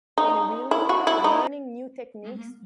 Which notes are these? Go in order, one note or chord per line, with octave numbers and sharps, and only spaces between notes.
D#4
E4
F#4
E4
D#4